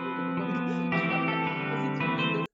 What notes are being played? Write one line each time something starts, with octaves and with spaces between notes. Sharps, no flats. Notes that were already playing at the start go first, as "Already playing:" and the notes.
Already playing: F3 C4 B4
F3 B3
E3 A3 C4 G4
G4
A4
D3 G3 C4 B4
E3 A3 C4 B4
C5